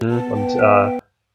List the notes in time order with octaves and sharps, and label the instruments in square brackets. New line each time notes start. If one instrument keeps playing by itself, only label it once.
[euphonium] B3 [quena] A5
[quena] G5
E5
G5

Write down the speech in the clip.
Hm. Und äh,